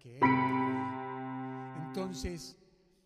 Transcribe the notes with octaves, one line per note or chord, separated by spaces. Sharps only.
C3 B5 B6 C#7 D7